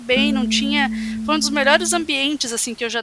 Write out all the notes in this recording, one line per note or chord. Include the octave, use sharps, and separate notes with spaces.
A1 A3